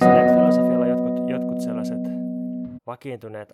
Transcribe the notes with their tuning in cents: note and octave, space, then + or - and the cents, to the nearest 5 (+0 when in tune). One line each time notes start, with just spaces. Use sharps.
F#3 +0 B3 +0 D#5 +0